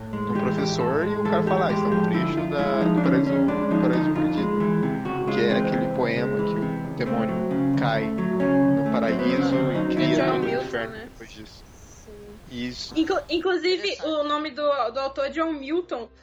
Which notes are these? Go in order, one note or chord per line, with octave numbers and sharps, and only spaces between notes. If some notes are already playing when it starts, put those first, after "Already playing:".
Already playing: A2
G#3
E3 G4
A2 G4
A2 A4
G#3
E3 A4
A2 G4
G#3 G4
F3 G4
D3 E4
F2 F4
G#3 E4
F3 D#4
D4
D3 C#4
F2 C#4
G#3 D4
F3 D#4
D3 D#4
F2 F4
G#3
E3
C3
C#2 F#4
G#3 F4
E3 C4
C3
C#2
G#3
E3
C3
C#2
A3 C4
F#3
C#3
D2
A3
F#3
C#3 C#4
D2
A3
F#3 C4
B3
C#3 C4
D2 C4
F#3 D#4
D#3 E4
C3 F#4
G4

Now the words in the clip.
num professor, e o cara fala, ah, isso é um trecho da, do Paraíso, Paraíso Perdido, que é aquele poema que o demônio cai no, no paraíso e cria John todo o Milton, inferno né? depois disso. Sim. Isso. Inclu- inclusive, o nome do, do autor é John Milton.